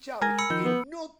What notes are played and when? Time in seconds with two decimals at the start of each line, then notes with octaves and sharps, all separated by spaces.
0.22 G#3 A#4 G#5 A#5
0.39 B5 E6 C#7
0.50 D#3 F3 G6
0.65 B3